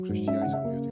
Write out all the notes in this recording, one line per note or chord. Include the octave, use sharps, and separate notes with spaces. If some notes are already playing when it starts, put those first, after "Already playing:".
Already playing: F#3
G#2
C#4 E5
C#3 F#5
E5
A#3